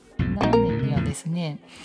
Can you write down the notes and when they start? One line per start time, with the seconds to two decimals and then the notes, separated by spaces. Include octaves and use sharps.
0.19 B1 F2 G#2
0.41 A#1 A#2 C4 D#4 F#4
0.53 A#4
0.69 D2 A2
0.82 C3 G#3
0.96 E2 A2 F3